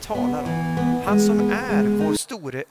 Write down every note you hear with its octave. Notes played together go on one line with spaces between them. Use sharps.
B3
E3
B3
G#3
B3
G#3
D#4